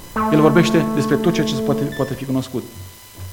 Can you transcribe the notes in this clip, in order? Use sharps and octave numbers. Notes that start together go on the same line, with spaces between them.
A3
A6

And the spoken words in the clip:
El vorbește despre tot ceea ce poate, poate fi cunoscut.